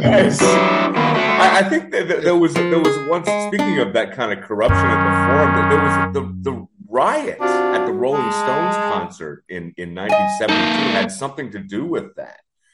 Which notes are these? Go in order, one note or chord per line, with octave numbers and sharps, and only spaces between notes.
A#2 C#3
E3 F#3 G3 D4 E4 C#5
D#3 A#3 B3
A3 F#4
F3
G#4
G#3
D4
F#2 D#3 C#4
C3 D4 F4 F#4
G#3 A5
D#5 G#5
A#3 D#4 A4